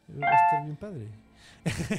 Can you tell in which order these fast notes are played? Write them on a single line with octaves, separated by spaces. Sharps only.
F5 G5 A5